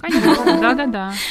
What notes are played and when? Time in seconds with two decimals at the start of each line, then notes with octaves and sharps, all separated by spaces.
0.12 E4
0.21 A3
0.29 D4
0.37 B3
0.46 E4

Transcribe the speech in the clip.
Конечно, да-да-да.